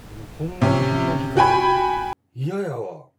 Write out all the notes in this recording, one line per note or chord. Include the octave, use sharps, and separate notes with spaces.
C3 C#4
F#4 G5 G#5 B5